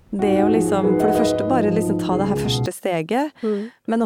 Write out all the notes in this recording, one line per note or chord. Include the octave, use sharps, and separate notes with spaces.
G#2 F#4
G#2 F#4
G#4
F3
F3 G#4
G#2 G#4 B4
G#2 D#5 F#5
G#2 B4 D#5
G#2
F3
F3
G#2
G#2
C#2 G#4
C#2
B2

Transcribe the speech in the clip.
det å liksom for det første bare liksom ta det her første steget, mm, men